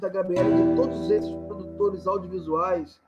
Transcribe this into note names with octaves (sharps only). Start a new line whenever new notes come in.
E2 G3 E4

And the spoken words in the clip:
da Gabriela e de todos esses produtores audiovisuais